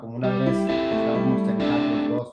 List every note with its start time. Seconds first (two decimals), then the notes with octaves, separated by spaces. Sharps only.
0.24 G3 G4
0.46 E4
0.69 C4 E4 A4 E5
0.92 A3
1.15 G3 E4
1.60 C4 D4 A4 E5